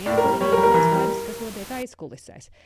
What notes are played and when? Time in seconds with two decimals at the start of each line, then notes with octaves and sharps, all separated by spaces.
0.06 A2 D5
0.18 A#4
0.24 G3
0.41 G3 C#5
0.53 A#4
0.57 G3
0.63 A#4
0.74 E3
0.92 G3